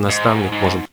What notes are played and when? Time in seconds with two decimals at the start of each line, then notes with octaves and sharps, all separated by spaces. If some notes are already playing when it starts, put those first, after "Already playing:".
0.09 G#2
0.52 G#2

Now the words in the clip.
наставник может